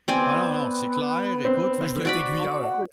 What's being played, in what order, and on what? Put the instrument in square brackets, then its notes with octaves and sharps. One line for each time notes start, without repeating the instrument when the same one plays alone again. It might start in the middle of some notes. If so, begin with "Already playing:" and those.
[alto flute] B3 [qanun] C4 D5 G#5
[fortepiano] C4
[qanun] F#4 D5 B5
[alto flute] F#5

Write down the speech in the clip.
Ah non, non, c'est clair. Écoute. Moi, je veux que- être aiguilleur.